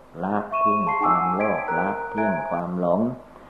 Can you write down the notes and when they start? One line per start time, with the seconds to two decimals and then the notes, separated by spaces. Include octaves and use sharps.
0.51 E5 C#6 D#7 E7
0.86 G#4 F5 A5 C6 C#6 C7
1.00 D#4 F#5 G#5 D6 E6
1.38 G5 A5 D#6 G#6 B6 D7
1.68 A#4 C5 A#5 F#6
2.18 E5 G#5 A#5 F#6 G#6 D7